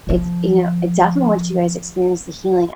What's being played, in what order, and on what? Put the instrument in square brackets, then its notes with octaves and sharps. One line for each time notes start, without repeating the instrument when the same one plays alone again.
[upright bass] D3 F3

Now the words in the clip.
you know, I definitely want you guys experience the healing.